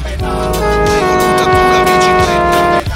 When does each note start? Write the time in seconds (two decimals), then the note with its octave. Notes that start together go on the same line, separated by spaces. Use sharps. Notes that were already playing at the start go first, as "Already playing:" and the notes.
0.19 F2 C3 D#3 G#3 D#4 F#4
0.59 G#4
1.01 F#4
1.42 F#4
1.84 F#4
2.24 F4